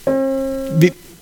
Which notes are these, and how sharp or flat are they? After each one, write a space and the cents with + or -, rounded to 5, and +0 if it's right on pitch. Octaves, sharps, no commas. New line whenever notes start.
C4 +45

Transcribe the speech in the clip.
vi,